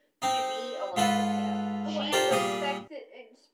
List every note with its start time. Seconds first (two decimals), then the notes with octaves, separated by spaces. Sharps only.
0.22 C4 D#4
0.96 G#2 F4 A4 B4 F#5
2.12 F4 G4 A4 A#4 C5 D5
2.31 A#2 G3 G#4 D#6